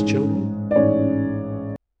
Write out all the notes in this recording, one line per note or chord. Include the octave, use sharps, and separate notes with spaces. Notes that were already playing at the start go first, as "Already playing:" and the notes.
Already playing: A1 G#2 G#3 C#4 G#4
D5
A1 G#2 G#3 C#4 C#5